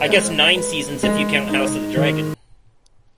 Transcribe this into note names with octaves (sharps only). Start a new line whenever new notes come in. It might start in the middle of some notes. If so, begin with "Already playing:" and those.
Already playing: B4
G#3
B4
G#3
D#4
D#3